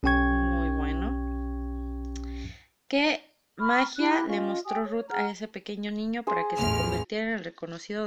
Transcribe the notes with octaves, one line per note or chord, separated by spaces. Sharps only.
B1 C#4 G4 G5 C#6 G#6
A#5 B5 C#6 F6
E4 G4 F#6
C#4 F4 D#5
G4 G5 G#5 D#6
C#5
G#4 F#5 A#5 F6
G#4 C5
A1 E2 F6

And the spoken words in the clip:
muy bueno. ¿Qué magia le mostró Ruth a ese pequeño niño para que se convirtiera en el reconocido